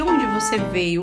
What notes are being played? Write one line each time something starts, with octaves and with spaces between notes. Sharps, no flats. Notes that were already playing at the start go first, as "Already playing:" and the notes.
D#2 C4 A4 A#5
B2 D#3 G3